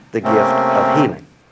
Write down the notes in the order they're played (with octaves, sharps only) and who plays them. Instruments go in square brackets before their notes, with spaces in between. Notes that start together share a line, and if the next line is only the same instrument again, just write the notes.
[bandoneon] C3 A3 A#3 C4 C#4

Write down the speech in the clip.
the gift of healing.